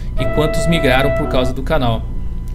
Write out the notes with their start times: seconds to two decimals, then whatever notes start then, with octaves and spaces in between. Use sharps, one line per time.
0.19 A1 A2 F#3 A3 E5
0.71 G#2 F#3 B3
1.22 B2 F#3 B3 F#4 E5